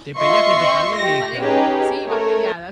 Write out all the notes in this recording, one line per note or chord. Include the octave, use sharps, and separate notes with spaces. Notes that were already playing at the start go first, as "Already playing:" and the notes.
F4 D#5 E5 C6 C#6
G4 A#6
C#4 D#4 G4 G#4 B4 C#5
A3 A#4 C#5